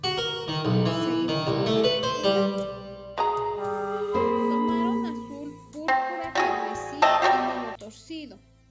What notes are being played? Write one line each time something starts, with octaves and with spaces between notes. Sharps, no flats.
F#4
A#4
D#3
B1
E3
D#3
C2
A3
B4
C5
G3
F#3 G#4 D#5 A#5
G3
A#3 C4 C5 B5
C4
G3 F#4 G#4
A3 C4 D#5 A5
G3 C4 F#4 G4